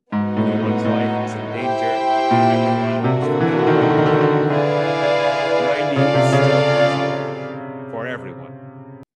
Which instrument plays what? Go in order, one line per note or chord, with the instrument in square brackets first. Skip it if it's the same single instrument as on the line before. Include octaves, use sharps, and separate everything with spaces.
[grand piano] G#2 [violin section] B3 D#4 F#4
[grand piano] A2
A2
A2
[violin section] E4 G4 C5 E5 G5
[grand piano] A#2
[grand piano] C3 [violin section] A#3 D4 F#4 A#4
[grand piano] D3
E3
D3
D#3
D3
D#3
D3
D#3
D3
D#3
D3
[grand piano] D3 [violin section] E4 G#4 B4 D5 F5
[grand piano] C#3 [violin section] C#4 F4 A4 D5 F5
[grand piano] C3
C#3